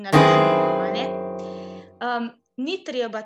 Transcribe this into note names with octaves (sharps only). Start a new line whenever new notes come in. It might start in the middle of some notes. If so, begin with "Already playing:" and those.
F#2 D#3 C4 E4 G#4 B4